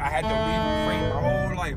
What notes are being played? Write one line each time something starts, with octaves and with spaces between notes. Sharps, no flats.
A3 E5
D#4
G#2 B4
B2 D5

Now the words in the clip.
I had to reframe my whole life.